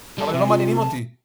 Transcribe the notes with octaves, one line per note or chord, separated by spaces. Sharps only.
G3 A4
C3 E5
F4
A5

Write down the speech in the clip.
אבל הם לא מעניינים אותי.